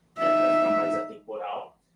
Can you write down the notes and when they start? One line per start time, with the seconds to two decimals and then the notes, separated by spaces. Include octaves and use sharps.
0.19 D#4 E5